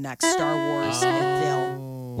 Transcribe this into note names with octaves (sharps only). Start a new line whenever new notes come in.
E4
F#4
E4
F#4
E4
F#4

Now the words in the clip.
next Star Wars Oh. deal.